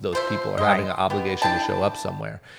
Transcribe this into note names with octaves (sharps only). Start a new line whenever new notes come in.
F3 C5 E5
D#5 C6
B3 G4
D4 E4 G5 A5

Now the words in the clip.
those people or Right. having an obligation to show up somewhere.